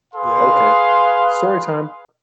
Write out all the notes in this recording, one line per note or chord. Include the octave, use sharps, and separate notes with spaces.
G#4 B4 F5 C6